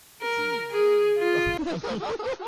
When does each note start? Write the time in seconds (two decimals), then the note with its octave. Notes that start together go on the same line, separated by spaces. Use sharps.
0.22 A#4
0.70 G#4
1.18 F4